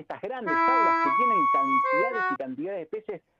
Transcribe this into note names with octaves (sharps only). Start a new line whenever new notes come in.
E4
C#6
C5
F#4